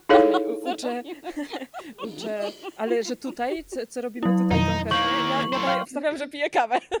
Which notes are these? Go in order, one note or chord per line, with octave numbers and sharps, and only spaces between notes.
D#4 E4 G#4 A4 C#5 F5
F#3 E4
F2 B2 D#3 D#4
D#2 A#3 C#6 G6 F#7
A4 C5
F5 G5 C6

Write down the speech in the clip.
Słuchaj, uczę, uczę, ale że tutaj, co, co robimy tutaj konkretnie? Ja, ja dalej obstawiam, że piję kawę.